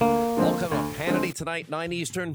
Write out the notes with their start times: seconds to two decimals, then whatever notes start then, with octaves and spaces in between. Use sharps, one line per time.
0.01 D2 A#3
0.37 D3 F3 G#3 C4
0.71 D2
1.07 D3 F3 G#3 C4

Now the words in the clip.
All coming up. Hannity tonight, 9 Eastern.